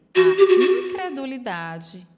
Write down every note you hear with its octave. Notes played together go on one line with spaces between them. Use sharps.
F#4
G4
F#4
F#4